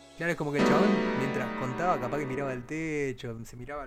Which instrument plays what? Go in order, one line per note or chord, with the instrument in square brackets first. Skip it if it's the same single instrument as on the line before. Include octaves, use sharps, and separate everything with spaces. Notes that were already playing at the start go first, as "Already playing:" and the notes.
[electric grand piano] F#3 G3 A3 B3 D#4